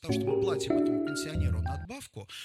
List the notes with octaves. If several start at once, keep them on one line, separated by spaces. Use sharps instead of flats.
A2 C#4 F#4
G4 G#4 A#4
D4 E4 F#4 E5
F6
E2 G2
G5